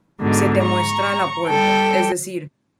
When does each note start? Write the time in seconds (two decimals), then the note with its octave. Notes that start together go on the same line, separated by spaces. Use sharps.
0.20 G#2 B2 D3
0.62 A#5 C#6
1.48 G3 A4 G5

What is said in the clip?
se te muestra la puerta. Es decir,